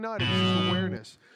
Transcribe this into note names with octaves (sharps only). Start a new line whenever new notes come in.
G#2 B2 F#3 F#7